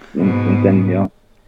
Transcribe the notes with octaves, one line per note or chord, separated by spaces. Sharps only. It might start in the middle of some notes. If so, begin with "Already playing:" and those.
G#2 B2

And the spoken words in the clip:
Und, und, dann, ja.